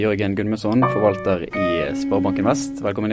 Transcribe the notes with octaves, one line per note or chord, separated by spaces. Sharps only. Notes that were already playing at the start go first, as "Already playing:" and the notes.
F#3 D5 C#6
D#5 C#7
C#4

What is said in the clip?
Jørgen Gunmesson, forvalter i Sparebanken Vest. Velkommen,